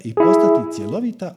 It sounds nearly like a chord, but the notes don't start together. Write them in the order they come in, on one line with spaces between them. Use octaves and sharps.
G#4 E4 E5